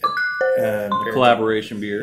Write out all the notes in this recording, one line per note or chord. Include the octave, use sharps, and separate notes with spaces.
D6
F#6
C5
C6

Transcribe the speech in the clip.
Epic um, Collaboration beer.